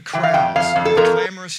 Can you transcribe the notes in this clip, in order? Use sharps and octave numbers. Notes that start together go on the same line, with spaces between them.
E3 G5
F5
F2 G5
F2 F5
F2
A4
F2 A#4